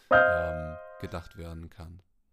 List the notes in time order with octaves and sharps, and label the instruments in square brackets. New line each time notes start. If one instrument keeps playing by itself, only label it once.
[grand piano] C5 D#5 F5 D#6 F6 G6